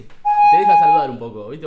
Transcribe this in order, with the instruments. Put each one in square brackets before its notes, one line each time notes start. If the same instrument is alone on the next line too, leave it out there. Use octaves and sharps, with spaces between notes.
[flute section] G#5